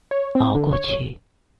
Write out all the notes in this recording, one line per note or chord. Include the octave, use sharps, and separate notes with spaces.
C#5
C4
D3
C#5